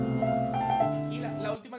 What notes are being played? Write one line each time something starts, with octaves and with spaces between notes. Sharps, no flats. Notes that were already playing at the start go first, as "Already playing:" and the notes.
Already playing: C2 B2 A3 C4 F5
E5
F5
G5
A5
G5
D3 E5